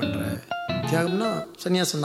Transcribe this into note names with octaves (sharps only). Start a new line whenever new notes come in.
F2 G#2 C#4 D4
F5
C2 F#2 B2 E3 F4 E5
C3 E3 A3 F4 G#4 A4
F#4
E5